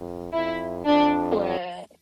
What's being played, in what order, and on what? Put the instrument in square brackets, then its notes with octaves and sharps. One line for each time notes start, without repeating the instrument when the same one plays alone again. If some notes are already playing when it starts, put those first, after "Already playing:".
Already playing: [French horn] F2
[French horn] F2 [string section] E4
[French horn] F2 [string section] D4